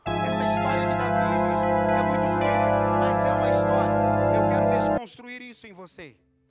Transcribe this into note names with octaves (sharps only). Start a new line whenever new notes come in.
G#1 G#2 F3 E5 G#5
A5
G#5
F5
C5 E5
C5
B4
C5
C5
B4
B4
C5
B4
C5
B4 D5